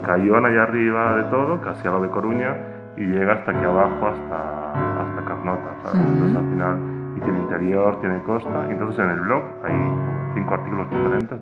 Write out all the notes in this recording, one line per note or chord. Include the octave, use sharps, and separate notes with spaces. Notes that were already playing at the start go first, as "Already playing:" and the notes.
Already playing: G#1 F#2 E3
A1 A2 G#3 B3 E4
A2 G#3 B3
D2 D3 F#3
G#1 F#2 D3
E2 C#3 G#3 C#4 F#4
F#1 F#2 D3 G#3 B3
A2 F#3 A3 D4 F#4
G#1 F#2 C#3 E3
C#2 B2 F#3 B3